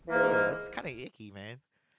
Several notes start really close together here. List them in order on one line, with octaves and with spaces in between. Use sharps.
E3 A#3 G#2